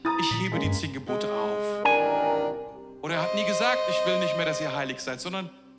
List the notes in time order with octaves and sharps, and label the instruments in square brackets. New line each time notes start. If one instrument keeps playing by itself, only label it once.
[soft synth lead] E4 [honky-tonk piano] A#5 D#6 A6
[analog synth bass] A#2 [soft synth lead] B6
[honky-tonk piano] G#3 A#3 C#4
[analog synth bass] G2
[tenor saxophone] G#3
[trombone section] A1 D#3 A#4 [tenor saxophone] D4 [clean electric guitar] G#5
[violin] C5 D#5